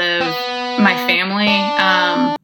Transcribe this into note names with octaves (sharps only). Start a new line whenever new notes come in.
C4
B3
D4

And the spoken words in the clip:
of my family um,